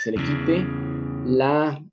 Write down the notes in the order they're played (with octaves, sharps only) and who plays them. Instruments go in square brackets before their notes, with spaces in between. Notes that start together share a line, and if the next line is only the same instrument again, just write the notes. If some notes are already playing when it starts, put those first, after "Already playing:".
[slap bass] E2 C#3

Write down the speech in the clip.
se le quite la,